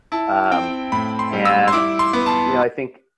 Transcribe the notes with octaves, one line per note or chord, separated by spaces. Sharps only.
E4 A5
C4 G5
A2 B5
C6
G3
E6
C6
E4 D6
C6
B3
A5